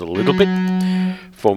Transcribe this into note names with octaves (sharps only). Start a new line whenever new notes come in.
F#3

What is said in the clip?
a little bit for